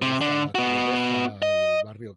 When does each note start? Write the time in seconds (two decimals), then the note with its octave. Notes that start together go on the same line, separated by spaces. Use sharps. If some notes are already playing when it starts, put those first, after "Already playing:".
0.02 C3
0.21 D3
0.55 B3 F#4
1.42 D#5